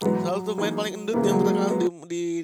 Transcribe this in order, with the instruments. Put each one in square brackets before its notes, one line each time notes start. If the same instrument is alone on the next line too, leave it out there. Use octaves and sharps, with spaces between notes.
[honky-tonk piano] G#2 E3 G#3 B3 [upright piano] F#3
[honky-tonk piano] E3 A#3 D#4 G#4
[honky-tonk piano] C#3 E3 B3 E4 [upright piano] A#3
[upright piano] G#3
F#3
G#3
[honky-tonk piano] G#3 B3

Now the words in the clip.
salah satu main paling endut yang terkenal di, di